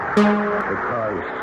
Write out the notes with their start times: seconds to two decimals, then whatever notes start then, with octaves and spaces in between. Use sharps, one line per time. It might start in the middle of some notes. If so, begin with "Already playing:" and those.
0.17 G#3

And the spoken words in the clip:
Because